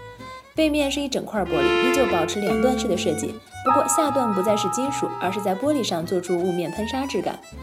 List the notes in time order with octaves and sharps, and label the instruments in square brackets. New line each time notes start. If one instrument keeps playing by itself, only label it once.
[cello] F4 A4
[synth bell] A3 A4
[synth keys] G#5 A#5 D#6 E6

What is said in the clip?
背面是一整块玻璃，依旧保持两段式的设计，不过下段不再是金属，而是在玻璃上做出雾面喷砂质感。